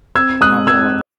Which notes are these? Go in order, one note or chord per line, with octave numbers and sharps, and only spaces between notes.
C4 E6 G#6
G#3 D#6 F#6
G#3 E6 G#6